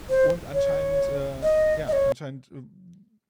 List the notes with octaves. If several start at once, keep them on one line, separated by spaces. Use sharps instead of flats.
C5
C#5
D#5
D#5
C#5